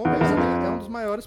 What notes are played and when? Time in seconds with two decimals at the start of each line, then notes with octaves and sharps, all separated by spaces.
0.05 E2
0.13 D#3
0.21 E2
0.29 G2
0.37 F2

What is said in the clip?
Homem-Aranha é um dos maiores